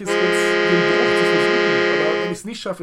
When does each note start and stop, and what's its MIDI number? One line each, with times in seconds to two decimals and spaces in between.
0.08 2.31 53
0.08 2.31 56